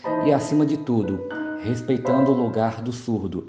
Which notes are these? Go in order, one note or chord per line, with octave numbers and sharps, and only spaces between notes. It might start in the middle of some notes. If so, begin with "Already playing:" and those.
D#3 E3 C5 D#5 A5 B5
B4
D#4 F#6
C5 C#5 E5 F5 B5 C6